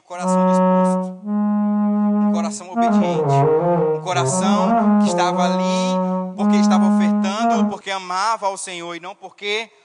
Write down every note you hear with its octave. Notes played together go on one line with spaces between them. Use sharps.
F#3
G#3
A#3
G#3
F3
D#3
C#3
D#3
F3
D#3
C3
F#3
G#3
F#3
A#3
G#3
F3
F#3
G#3
A#3
G#3